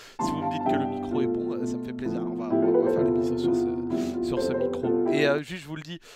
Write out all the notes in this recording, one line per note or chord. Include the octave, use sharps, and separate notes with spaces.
G2 E3 G3 B3 A5 C6
F5 A5
A5
G2 E3 G3 B3 E5 G5
B2 A3 F4 A4
B2 A3
A2 F3 B3
A2 F3 B3 E4 G4
F4 A4
G4 B4
A4 C5
E2 C3 E3 B3 F4 A4
E2 C3 E3 B3 F4
F2 E3 G3 B3 E4
F4
F2 E3 G3 B3 A4 C5
C5
G4 B4
B2 G3 B3 F4 A4
E4 G4